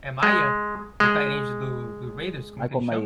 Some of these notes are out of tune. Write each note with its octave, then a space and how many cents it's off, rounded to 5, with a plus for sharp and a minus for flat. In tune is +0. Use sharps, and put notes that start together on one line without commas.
G#3 +5
G#3 -5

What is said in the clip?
É Maia? O Tyrande do, do Raiders? Como que Michael chama?